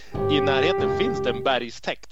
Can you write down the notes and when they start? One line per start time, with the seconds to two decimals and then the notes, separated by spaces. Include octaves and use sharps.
0.14 G1 G#2 G4
0.78 C#2 F#2 C#3